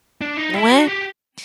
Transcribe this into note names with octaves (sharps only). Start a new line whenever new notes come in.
D4
D#4
E4
F#4
G4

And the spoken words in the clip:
Não é?